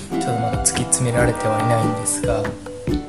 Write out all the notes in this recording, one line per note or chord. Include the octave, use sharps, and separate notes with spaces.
E3 F5 F#5
D#2 D#3 D4 G4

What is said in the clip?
ちょっとまだ突き詰められてはいないんですが